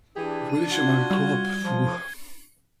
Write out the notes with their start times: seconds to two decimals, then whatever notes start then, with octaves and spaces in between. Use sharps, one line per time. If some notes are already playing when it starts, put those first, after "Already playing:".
0.16 E3 D4 G4 G#4
0.50 D#7
0.72 F4 F#4 G#6 G7
1.11 G3
1.62 F3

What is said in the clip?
Wurde ich schon mal gekorbt? Puh.